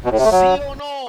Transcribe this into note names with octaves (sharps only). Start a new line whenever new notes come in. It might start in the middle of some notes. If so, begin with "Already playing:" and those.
B2
A2
C3
A3
F#3